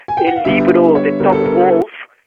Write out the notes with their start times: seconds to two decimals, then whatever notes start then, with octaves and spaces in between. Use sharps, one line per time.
0.08 G#5
0.17 G5
0.27 F#5
0.36 F5
0.45 D3 G3 B3 E5
0.95 C#5
1.20 D3 G3 B3 A#4
1.32 A4
1.45 A#4